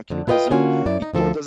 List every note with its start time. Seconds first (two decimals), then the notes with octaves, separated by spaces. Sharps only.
0.10 F2 D3
0.28 E4 F4 B4 D#5 G5
0.51 D3 A#3 C#4 F4 F#4 G#5
0.86 F#2 F#3 E4 D5
1.02 D#4
1.14 D2 F3 A4